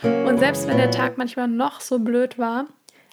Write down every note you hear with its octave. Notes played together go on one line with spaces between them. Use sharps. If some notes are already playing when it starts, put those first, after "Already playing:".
C#3 F#3 A#3 C#4 F#4
F#2 C#3 E3 G#3
A#2 F#3 B3 E4